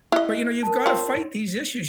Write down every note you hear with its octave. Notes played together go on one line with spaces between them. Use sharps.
E4 D#5 F#6
A#4 A5
C4 F4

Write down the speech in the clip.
But you know, you've got to fight these issues.